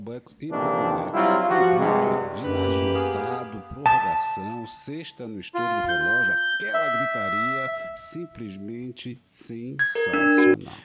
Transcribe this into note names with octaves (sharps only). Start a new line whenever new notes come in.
F2 C3 D#3 E3 A#3 D4
F#3 G3 C4 E4 F4
F3 F#4 G4
G2 C3 G#3
F#2 A#3 G4 B4
B3 G#4 F5
A5
F4
G6
E5
G#6
A#4
D4
F#4